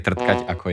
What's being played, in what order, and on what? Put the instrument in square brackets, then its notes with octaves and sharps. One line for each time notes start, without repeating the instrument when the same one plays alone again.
[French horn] B2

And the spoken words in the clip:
trtkať ako